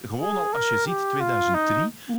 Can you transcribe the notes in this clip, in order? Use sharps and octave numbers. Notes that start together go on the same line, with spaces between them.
G#4
A#4
G4
F4
D#4